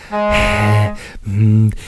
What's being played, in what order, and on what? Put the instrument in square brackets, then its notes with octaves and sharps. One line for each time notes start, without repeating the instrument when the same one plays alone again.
[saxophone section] G#3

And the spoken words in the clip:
hä, hm,